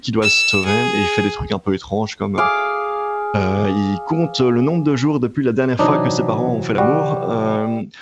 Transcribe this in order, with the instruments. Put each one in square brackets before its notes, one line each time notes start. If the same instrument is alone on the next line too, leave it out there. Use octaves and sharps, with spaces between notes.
[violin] E6
G#4
[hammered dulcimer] G#4 F5 D6
[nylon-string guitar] C3 E3 F#3 [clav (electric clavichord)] D4 D#4
[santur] G3 [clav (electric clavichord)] F#4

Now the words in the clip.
qui doit le sauver et il fait des trucs un peu étranges comme euh, il compte le nombre de jours depuis la dernière fois que ses parents ont fait l'amour, euh,